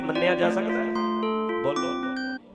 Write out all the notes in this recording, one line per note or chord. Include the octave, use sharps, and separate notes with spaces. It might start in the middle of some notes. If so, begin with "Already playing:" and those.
Already playing: C4
F4 D5
A3
F4
A3 C6
A4
F4
C4 D6
C4
G6